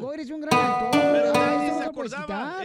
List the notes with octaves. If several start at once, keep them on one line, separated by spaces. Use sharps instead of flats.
B3
D4
B3